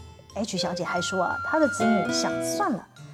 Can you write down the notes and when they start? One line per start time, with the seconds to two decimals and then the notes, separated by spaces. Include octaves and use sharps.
0.56 C5
0.85 F6
1.80 G#3 F#4 F5
2.05 B3 E4